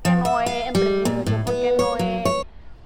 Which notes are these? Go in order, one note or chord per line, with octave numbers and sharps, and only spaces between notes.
F3
E5
F5
G3
A#2
A2
B3
C#5
F#3
C#5